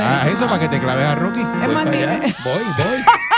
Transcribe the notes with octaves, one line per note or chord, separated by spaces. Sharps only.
F3
A#3
F#2
A#3
F3
A#3
A#3
A#3
A#3
F3
D#4
F3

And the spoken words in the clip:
haz eso. eso para que te claves a Rocky. Es Voy más, para allá, voy, voy.